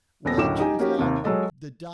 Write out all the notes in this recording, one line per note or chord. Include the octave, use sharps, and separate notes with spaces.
D#1 B3 A4 A#6
F#1 D2 A2 G5 D6 E7
D#4 G4 D#5 G#5
A#3 C#4 D#4 F#4 G4
D#2 C3
F#3 G#3 A4 D#5